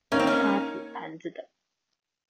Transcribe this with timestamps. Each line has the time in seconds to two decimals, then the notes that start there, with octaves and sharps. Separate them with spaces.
0.12 A#3 C#4 D#4 A#4 C#5
0.19 C4
0.27 C#4